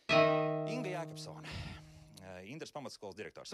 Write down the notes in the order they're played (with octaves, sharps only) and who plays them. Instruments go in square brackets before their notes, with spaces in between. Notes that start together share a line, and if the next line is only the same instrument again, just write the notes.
[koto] D#3 D#5 E5